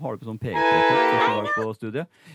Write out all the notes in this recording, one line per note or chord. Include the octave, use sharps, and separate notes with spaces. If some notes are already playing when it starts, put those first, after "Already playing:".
E4 A4 B4 G#5 A#5
A#3 G4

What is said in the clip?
har du på sånn P3-kopp første dag på studiet?